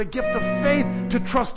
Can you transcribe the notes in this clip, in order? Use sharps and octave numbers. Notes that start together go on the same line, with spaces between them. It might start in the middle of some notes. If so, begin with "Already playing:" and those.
A#2 F#3 B3 D#5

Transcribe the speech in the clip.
a gift of faith to trust